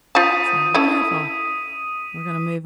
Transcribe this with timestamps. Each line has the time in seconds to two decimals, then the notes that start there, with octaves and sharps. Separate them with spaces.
0.15 F4 C5 A5 D#6 B6 D#7
0.74 C#4 E4 A4